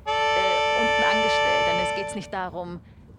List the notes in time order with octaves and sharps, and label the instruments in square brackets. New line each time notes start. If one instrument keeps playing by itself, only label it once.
[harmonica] A4 D5